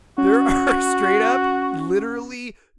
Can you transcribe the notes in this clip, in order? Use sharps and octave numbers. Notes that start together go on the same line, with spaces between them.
C#4 F#4